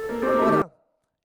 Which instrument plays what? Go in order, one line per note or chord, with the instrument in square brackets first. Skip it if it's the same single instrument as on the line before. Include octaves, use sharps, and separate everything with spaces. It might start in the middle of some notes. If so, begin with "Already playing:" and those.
Already playing: [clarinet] A4
[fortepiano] A#3
[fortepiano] C4 [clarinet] G4
[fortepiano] A#3
A3
D#3